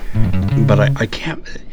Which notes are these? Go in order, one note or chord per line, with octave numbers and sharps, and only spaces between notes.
A2
F2
F#2
G2
C#3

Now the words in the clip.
but I, I can't.